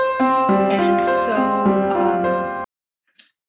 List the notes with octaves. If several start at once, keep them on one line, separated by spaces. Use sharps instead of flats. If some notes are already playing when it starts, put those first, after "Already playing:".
Already playing: C5
C4
G3
F4
C5
C4
G3
F4
C5